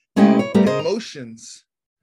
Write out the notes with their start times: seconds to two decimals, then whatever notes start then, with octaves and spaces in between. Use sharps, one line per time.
0.16 G#3 A3 C#4 E4 G4 D#5
0.39 C#5
0.54 G3 A3 B3 G4 A#4
0.66 G#4 A#4 C5 D#5
0.79 A#5